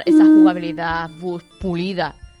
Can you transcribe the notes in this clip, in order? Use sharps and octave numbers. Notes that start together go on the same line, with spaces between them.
F4
D#4